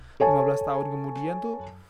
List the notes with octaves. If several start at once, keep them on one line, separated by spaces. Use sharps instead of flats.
A4 C#5 G#5 A5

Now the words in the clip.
15 tahun kemudian tuh